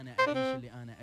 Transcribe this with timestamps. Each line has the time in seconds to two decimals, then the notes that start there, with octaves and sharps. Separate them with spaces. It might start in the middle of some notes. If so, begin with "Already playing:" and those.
0.19 C5
0.27 D4
0.35 C4